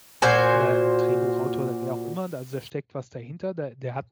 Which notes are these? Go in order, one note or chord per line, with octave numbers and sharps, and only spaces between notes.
A#2 F#4 C5 G#5